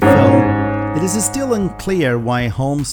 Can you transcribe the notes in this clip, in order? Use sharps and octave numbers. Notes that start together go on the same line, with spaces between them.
G#2 C#4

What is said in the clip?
film, it is still unclear why Holmes